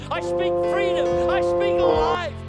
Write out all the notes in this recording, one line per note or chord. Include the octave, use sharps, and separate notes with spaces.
F3
D#3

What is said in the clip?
I speak freedom. I speak life.